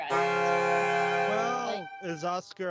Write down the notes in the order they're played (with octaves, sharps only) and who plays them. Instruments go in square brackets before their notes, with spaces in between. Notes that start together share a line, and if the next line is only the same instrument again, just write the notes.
[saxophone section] C#3 F3 [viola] G5